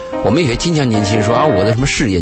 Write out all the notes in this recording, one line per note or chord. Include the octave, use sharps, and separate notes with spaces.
C4 D#4
A#3 D4 D#4
G3 A#3
D#3
D3 F3
A#2
A2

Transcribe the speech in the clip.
我们有些经常年轻人说啊，我的什么事业？